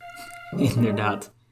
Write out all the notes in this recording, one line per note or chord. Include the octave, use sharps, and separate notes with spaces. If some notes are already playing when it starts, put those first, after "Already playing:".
F5
C#3 F3 G3 G#3
G3 G#3 D#4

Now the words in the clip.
Inderdaad.